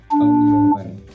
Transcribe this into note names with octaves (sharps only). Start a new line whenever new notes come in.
D4